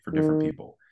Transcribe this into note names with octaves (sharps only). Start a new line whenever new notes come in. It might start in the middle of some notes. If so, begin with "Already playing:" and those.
D#3